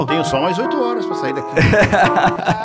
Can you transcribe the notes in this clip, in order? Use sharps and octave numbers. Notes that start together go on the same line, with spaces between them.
D#4 G4 F5
A#5
E4 F#4
G#4
D4 F4 B5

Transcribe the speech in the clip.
Eu tenho só mais oito horas para sair daqui.